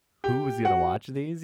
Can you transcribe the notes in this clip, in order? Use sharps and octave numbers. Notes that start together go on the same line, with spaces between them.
G4 G5
F#4 F#5